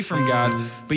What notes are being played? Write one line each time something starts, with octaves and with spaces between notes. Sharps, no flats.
C3 C5
A#2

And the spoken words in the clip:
from God, but